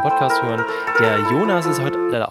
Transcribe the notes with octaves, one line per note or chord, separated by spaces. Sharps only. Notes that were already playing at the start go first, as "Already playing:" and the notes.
Already playing: E4 G5
A3 C5
E4 A#4
A3
A#4
A3
A3 A4
A#4
A3 A4
E4
F3
F3
F3